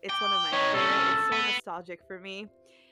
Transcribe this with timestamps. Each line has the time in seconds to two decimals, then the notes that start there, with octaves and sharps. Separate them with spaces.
0.09 G5 D6
0.53 D#4 B4 C#5
0.74 C2 C#4 A4
1.32 B3